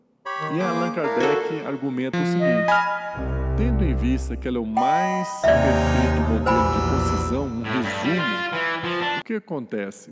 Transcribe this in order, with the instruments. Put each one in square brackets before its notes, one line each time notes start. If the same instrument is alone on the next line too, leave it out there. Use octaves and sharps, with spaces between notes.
[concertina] G4 C#5 B5
[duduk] D#3
[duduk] A#3 [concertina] G#4 C5 D6
[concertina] D4 E4 F5 [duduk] A#4
[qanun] F#4 A4
[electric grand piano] F3
[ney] D#5
[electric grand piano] G#5 [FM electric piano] B5 F6
[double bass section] C2
[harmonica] D#5 B5 [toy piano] G5
[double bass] D#2 C3 [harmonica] C#4 D#4 G5 [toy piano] D5 E5
[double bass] A#1 E2 [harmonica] F#3 G3 E6 [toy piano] C5 G#5 B5
[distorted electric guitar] A2
G2
G3
F4
E3
F3
D4